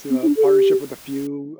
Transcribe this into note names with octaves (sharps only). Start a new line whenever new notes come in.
C4
E4
D4
A4
G4